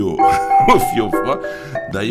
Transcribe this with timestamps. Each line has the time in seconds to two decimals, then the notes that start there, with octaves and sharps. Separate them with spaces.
0.19 E4 G4 B4 G5
0.50 G5
0.81 F#5
1.13 E4 G4 B4 D5
1.44 D5
1.75 E5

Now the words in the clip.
o, o fiofó, daí